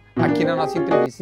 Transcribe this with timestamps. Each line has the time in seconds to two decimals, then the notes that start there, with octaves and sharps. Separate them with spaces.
0.17 B2 E3
0.28 A#3 D4
0.43 C4 C5
0.57 G4 G#4
0.76 C#4 F4
0.91 A#3 F#4 G#4 D5 D#5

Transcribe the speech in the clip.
aqui na nossa entrevista.